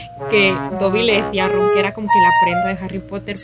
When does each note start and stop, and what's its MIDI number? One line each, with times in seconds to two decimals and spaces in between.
0.19 0.67 49
0.70 1.01 54
1.06 1.28 37
1.38 1.82 68
2.09 2.43 82
2.49 2.68 77